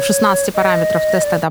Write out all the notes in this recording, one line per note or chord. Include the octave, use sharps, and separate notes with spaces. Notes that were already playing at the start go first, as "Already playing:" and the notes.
Already playing: C#5
D#5
D5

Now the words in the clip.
16 параметров теста да,